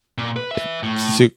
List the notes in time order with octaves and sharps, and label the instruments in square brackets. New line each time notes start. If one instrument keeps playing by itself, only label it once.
[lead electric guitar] A#2
B4
B4 E5
A2